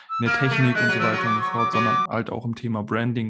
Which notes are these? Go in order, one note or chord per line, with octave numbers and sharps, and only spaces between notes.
E6
A#3 F6
A3
G#3 F#6
F#3
F3 E6
F#3 C#6
D6
C#6
C#6
D6
F#3 D6